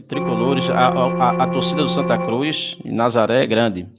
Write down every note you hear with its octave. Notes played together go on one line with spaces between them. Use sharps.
F3 F4 F#4 G5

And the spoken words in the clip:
Tricolores, a, a, a, torcida do Santa Cruz em Nazaré é grande.